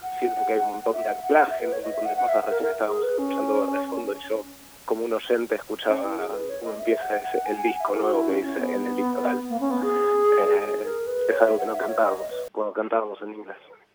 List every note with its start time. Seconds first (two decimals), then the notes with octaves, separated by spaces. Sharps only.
0.03 F#5
0.93 E5
1.08 F#5
1.24 F#5
1.38 F#5
1.50 E5
1.61 B4
1.73 C#5
1.83 D#5
1.94 E5
2.05 F#5
2.17 F#5
2.28 E5
2.50 A#4
2.62 A#4
2.88 G#4
3.03 B4
3.18 C#4
5.88 C#4
6.04 E4
6.19 G#4
6.34 B4
6.49 C#5
6.63 D#5
6.79 E5
7.02 F#5
7.23 F#5
7.35 F#5
7.46 G#5
7.58 G#5
7.69 F#5
7.81 E5
7.92 A#4
8.02 F#4
8.13 E4
8.29 C#4
8.43 C#4
8.59 B3
9.49 A#3
9.60 C#4
9.71 B3
9.83 G#4
10.84 A#4
11.07 B4
11.30 C#5
11.44 E5
11.58 F#5
11.75 E5
11.89 C#5
12.04 D#5
12.18 D#5
12.30 B4